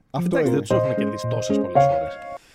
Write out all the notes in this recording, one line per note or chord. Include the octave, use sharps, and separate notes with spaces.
F3
C4 F4 A#4
A#2 C5 D#5
G#3 C#4 G#4
A#2
G#3 C#4 G#4
C#3 C#5 F5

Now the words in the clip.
Αυτό Εντάξει, είναι. δεν τους έχουν κερδίσει τόσες πολλές φορές.